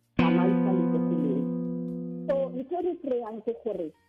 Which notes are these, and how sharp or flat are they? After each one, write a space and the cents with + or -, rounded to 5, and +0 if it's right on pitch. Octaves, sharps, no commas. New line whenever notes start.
F3 +0 B3 +0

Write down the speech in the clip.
tsamaisa letsogo leo. So ntho e re kry-ang ke gore